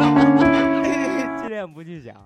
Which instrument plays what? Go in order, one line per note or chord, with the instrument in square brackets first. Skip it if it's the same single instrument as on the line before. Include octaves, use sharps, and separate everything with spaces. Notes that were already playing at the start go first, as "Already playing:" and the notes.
Already playing: [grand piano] D3 A#3
C#4
E4